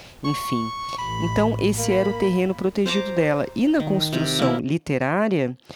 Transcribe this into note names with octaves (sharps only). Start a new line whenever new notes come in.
C#6
A1 B5
A#3 B5
C5 A5 A#5 D6
D#3
C3
A#3 E4